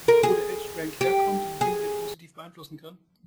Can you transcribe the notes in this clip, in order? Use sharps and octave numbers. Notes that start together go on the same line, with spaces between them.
A#4
G#4
G4
G#4